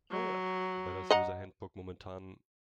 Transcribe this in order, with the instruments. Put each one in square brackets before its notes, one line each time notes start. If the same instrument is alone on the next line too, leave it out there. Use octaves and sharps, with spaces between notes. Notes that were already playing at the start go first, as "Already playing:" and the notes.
[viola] F#3
[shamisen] D#5 F#5 A#5